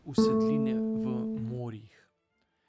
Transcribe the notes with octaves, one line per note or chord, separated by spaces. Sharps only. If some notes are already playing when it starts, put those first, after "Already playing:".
A3